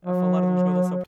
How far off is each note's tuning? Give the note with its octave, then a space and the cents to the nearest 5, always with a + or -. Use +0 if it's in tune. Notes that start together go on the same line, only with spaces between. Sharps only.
F#3 -35